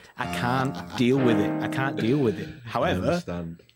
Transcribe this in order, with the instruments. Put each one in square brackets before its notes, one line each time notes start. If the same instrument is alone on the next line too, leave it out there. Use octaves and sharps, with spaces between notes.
[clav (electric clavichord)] F2 F5
D#3 G3 A3 A#3 C4 D#4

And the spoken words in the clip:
I can't deal with it. I can't deal with it. However,